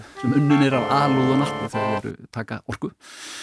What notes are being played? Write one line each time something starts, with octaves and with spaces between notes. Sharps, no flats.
G4
F5 G5 A5 C#6 E6
D2 G#2 C#3 A4 D5 C6
C3 G#3 C5 G5 A5 B5